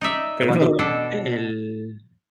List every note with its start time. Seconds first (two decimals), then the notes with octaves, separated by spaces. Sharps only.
0.01 D#4 D5 E5
0.79 B2 D4 A4